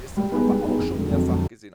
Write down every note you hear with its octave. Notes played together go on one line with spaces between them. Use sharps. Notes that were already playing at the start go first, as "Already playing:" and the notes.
G3
B3 D#4 G#4
G3
B3 D#4 G#4
F2
D3 F#3
F2
D3 F#3